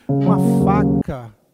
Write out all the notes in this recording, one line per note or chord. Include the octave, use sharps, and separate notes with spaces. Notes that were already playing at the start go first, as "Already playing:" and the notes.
C#3
F#3
A#3
D#2
C#3